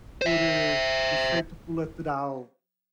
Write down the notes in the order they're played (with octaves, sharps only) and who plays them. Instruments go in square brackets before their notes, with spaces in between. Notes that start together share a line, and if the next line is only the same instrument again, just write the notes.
[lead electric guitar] C5 E5